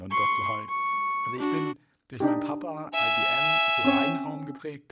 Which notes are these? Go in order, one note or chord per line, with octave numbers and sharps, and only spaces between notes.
C6 C#6
C#6
D4 F#4
D4 D#4 G4
E5 G#5
C4 C#4 C#5